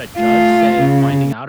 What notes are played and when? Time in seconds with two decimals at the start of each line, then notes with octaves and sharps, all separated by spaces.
0.18 A3 F4
0.79 C#3